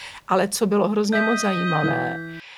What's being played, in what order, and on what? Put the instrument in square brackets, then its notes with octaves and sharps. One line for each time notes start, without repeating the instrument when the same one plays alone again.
[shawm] D#5 [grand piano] E5 [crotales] G6 B6
[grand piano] E3